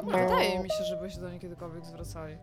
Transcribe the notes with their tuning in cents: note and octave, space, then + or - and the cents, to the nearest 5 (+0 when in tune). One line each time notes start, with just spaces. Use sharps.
F#3 -15
D#5 -5